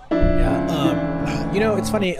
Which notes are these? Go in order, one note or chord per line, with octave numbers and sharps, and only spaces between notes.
F3 D4 E4
C#2
E3 D4 E4
D2
A2